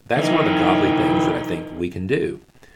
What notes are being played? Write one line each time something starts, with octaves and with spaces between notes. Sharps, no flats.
E3 D#4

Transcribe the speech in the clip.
That's one of the godly things that I think we can do.